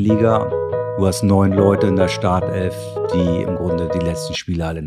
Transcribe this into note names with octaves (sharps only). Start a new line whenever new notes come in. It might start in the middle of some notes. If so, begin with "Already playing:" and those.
Already playing: F#2 D#3
B4 D#5
B4 D#5
G#4 B4
A2 E3 B4 D#5
D#5
A2 E3 A4 C#5
C#5
G#4 B4
A4 C#5
G#2 E3 B4 D#5
G#4
A4
B4
C#5
G#2 E3 B4 D#5
A4 C#5
B4 D#5
B4 D#5
D#3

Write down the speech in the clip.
Liga. Du hast neun Leute in der Startelf, die im Grunde die letzten Spiele alle in